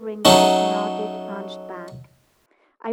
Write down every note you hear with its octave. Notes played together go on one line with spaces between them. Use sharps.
F#3 A3 C#4 D#4